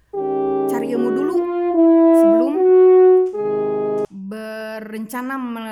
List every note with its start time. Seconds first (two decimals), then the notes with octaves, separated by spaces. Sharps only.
0.12 D#3 G#3 C#4 G4
0.93 F#4
1.34 F4
1.75 E4
2.55 F#4
3.35 C3 D#3 G#3 G#4